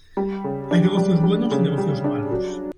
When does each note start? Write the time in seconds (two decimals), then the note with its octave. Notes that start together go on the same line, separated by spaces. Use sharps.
0.17 G3
0.44 C#3
0.71 D4
0.97 G3
1.23 G3
1.51 C#3
1.78 G3
2.04 D4
2.32 F#3